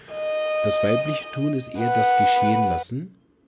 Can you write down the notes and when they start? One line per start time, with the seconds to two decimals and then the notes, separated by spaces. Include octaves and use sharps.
0.14 D#5
1.79 B4 F#5